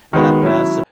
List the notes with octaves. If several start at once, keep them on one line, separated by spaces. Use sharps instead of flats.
D#3 G#3 B3 F#4
F#3 C#4 E4